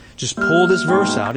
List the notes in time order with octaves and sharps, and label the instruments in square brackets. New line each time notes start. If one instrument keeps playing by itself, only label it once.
[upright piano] G3 [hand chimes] A#3 F6
[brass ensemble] G#2 B2 [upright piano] G5 C6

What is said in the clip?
Just pull this verse out.